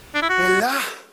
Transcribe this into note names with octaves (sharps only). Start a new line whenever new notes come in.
D4
E4
F#4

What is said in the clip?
Et là,